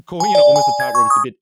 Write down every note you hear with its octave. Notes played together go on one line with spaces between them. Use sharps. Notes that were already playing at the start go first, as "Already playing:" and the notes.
G#5
D5
G#5
G#6
C#6
D#6